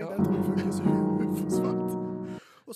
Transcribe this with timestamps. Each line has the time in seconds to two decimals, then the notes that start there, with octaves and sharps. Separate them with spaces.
0.19 G1 F#2 D#3 G#3
0.85 G1 F#2 D#3 G#3
1.51 B2 F#3 A#3 D#4